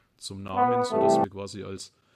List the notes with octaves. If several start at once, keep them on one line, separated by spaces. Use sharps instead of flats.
B3
C3 E3 G3 A3